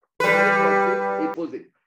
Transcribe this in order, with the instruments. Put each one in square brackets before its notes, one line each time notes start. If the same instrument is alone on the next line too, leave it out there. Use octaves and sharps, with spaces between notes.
[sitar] G3 B4